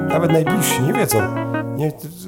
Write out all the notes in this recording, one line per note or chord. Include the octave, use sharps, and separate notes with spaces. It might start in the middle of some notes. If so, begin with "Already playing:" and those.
Already playing: F#2 D#3 F#3 C#4
G#4
G#4
C#3 F#3 B3 F#4
A#4
G#4
G#4
A#2 A#3 C#4 F#4
E4
D#4